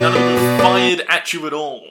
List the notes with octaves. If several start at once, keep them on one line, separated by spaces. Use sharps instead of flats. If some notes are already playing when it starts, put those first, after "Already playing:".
Already playing: B2 D5
B3
B2
B3 D5